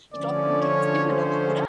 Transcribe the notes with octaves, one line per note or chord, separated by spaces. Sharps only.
D3 F3 A3 C#4 D5
C#5
C5